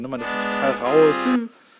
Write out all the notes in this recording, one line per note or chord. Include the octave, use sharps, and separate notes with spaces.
G#3 B3 D4
G3 C4 F4 G#4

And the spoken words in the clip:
ne? Man ist so total raus. Mhm.